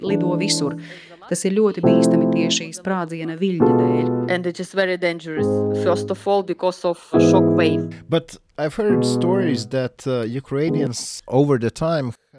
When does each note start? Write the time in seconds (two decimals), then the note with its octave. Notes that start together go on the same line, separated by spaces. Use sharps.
0.07 E3 G#3 D4
1.83 C3 F3 A3 C4 E4
3.60 B2 G#3 B3 F4 A4
5.37 G#2 G#3 C4 G#4
7.13 G#2 E3 B3 E4 G#4
8.90 B2 G#3 B3
10.67 D3 G#3 B3